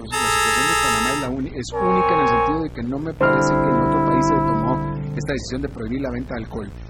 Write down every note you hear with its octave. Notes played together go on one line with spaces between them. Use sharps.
G#4 A4 A#5
C4 A#4 C#5 G#5
D3 G3 C4 E4 C5 F6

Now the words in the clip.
la situación de Panamá es, la es única en el sentido de que no me parece que en otro país se tomó esta decisión de prohibir la venta de alcohol.